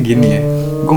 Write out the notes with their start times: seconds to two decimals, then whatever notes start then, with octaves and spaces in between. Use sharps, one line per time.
0.12 D3
0.61 D#3